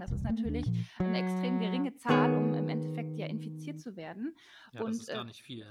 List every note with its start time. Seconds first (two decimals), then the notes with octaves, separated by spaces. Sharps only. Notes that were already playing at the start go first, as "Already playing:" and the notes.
0.08 E1 C2
0.29 A3 A#3
0.45 D#2 A3 D4
0.66 A#2 F3
1.00 F#3
2.09 D#3 B3 G#4 C#5